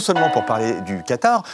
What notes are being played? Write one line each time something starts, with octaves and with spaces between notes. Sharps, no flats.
B3 D#4 F#5 B5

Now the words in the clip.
seulement pour parler du Qatar,